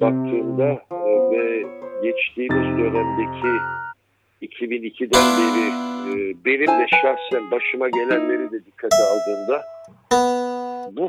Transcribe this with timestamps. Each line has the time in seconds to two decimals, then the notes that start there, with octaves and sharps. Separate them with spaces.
0.01 C3
0.91 F3
1.13 B3
1.38 E5
1.63 C#5
1.82 C5
2.49 F2 C3 D#4 A6
2.95 A#5
3.42 A#5 F6 F#6
5.13 B3 D4 E4 F4
6.66 E4 C5 G#5 A5
6.92 B4 G#5
7.31 G#4
7.93 A#5
8.10 D#4 E4
8.91 E5
10.11 B3